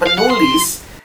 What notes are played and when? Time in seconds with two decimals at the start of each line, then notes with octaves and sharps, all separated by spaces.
0.07 F5
0.19 F#5
0.31 C6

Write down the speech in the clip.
penulis